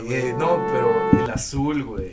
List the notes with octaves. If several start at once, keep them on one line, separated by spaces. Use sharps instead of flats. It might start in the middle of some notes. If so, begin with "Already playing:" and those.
C#2 C#3 F#3 A3 F#4 A4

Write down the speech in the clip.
güey. eh, no, pero el azul, güey.